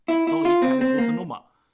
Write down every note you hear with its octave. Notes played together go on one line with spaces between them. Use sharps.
E4
E4
F4
C4
C4
A#3